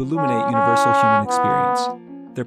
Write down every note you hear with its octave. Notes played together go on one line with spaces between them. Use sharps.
C#4
C#4
B3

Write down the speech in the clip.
illuminate universal human experience. Their